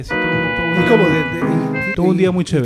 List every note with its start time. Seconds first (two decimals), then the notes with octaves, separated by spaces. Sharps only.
0.11 F#3 A#3 D#4 B4
0.43 A#2
0.76 F#3 A#3 D#4
1.09 E2
1.41 C3 D#3 G#3 B3
1.74 C5